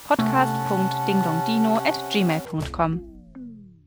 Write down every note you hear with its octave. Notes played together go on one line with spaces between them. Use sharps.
C3 A3 C#4 F#5 A5